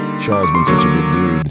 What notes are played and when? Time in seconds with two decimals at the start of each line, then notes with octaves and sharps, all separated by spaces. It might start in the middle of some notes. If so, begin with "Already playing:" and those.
Already playing: D3 G3 A#3 D#4 C6
0.32 D6
0.43 C#6
0.55 C6
0.67 D3 F#3 A#3 C#6
0.79 D6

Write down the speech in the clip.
Shaw has been such a good dude.